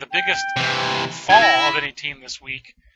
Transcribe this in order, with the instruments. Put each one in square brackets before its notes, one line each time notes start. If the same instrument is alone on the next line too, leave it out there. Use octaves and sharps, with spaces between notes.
[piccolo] G5
[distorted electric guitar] C3 E3
[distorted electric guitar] G2 F#3 [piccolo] G#6
[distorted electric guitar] E4 [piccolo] A#6
[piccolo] B5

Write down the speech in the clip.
The biggest fall of any team this week